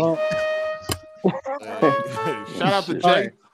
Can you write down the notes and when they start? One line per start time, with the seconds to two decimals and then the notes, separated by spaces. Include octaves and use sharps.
0.16 D#5
1.82 C#5
2.16 A4